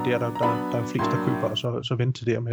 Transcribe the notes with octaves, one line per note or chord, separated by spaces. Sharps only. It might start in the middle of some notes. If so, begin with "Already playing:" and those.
Already playing: F#3 B3 D4 A#5
A#5
F#3 B3 D4 B5
A2 F#3 A#3 D4 C6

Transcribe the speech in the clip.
der, der, der, der er flest, der køber, og så, så vente til det med